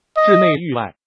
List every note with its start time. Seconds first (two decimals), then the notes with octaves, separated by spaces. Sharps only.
0.17 D#5